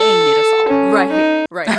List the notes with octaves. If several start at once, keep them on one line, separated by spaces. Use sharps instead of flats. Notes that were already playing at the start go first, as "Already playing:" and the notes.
Already playing: A4
C#4
D#4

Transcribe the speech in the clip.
paying me to solve. Right. Right.